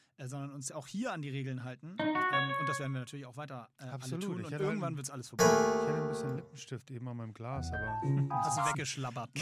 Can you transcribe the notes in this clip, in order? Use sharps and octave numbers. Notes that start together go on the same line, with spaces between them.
D#4
F#4
C#5
C#5
D#2 A3 G#5 B5
E2 F#5
G1 D#5 G6
A5
C#3 C#4 F4
F5 G5 G#5 B5 D#6
F5 A#5 C6 D6 E6 F6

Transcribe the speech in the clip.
äh, sondern uns auch hier an die Regeln halten. Ähm, und das werden wir natürlich auch weiter äh, Absolut. tun. Und irgendwann wird es alles vorbei sein. Ich hatte ein bisschen Lippenstift eben an meinem Glas, aber. Hast du weggeschlabbert.